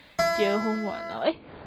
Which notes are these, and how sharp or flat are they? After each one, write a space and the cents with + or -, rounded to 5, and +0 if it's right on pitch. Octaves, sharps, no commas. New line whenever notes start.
E4 +30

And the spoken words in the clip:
结婚完了，哎。